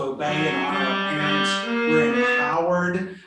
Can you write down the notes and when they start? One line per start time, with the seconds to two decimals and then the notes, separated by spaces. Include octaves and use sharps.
0.25 F#3
0.71 G3
1.19 G3
1.66 A#3
2.12 B3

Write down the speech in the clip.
obey and honor our parents. We're empowered